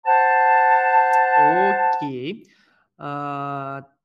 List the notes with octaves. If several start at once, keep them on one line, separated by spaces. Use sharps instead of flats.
C5 F#5 A5